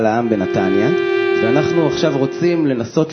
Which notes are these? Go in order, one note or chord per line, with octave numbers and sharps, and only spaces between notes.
F4 G4